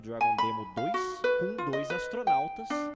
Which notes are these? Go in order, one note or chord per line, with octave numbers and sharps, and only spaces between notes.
G#5
B5
F5
F#4
B4
F4
D#5
B4
G5
D4